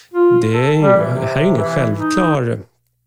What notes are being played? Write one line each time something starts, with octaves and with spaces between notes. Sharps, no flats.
F4
A4
G3
E3
C3
E3
D#4